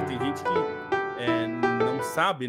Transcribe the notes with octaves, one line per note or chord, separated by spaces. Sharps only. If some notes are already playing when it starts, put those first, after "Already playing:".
Already playing: F#2 D3 F#3 G4
G4
B4
A4
G4
E4
G4
A4
B4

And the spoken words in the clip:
Tem gente que é, não sabe,